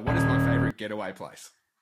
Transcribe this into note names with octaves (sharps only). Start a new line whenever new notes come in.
D#1